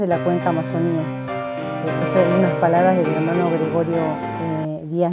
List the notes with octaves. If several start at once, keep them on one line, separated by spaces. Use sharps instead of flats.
C3 C5 D#5
G3 C4
C3
G3 C4
C3 D5 F5
D#3 G3
C3 C5 D#5
A#4 D5
D#3 G3 C5 D#5
A#4 D5
D3
A3 C4
D3 G4 A#4
A3 C4 G4
A2
G3 C4 F4 A4
A2 F4 A4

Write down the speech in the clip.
de la cuenca Amazonía. Eh, esto es unas palabras del hermano Gregorio Díaz